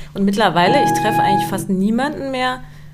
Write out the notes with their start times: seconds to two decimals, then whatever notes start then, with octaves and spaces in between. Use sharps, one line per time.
0.66 B2 D#3 E4 G#5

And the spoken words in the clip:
Und mittlerweile, ich treffe eigentlich fast niemanden mehr,